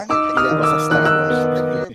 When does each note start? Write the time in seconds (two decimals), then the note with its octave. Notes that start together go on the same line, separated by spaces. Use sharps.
0.09 D#4 D6 E6
0.37 D#6 F6
0.51 D#3
0.63 D6 E6
0.91 D#3 F#6
1.05 E6 F#6
1.30 B3